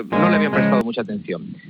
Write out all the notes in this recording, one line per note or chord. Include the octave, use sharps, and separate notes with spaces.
A#2 F3 G#3
C#3 F3 G#3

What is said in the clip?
no le habían prestado mucha atención.